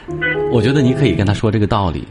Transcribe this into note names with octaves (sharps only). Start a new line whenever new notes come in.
D#2 F4
D#3
G#4
D#2
F3 G#4
C3
G4
C2
F2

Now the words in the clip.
我觉得你可以跟他说这个道理。